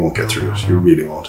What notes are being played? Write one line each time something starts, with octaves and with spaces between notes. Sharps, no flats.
A2
G#2
G2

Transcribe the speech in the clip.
won't get through it. You really won't.